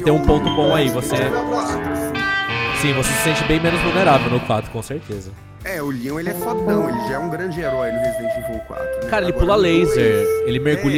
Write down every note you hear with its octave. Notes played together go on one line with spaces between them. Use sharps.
F4
G2
G7
E3
E4
A2
D4
E2
D2
G4
A#2
C#3
A3 B3
E2 A#2
F3
A4
G#3
E4
A#5
F5
E5
C5
C5
A4